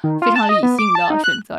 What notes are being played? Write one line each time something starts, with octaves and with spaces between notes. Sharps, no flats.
D#3
F4
A5
D#5
B3
D6
A5
D#4
F#6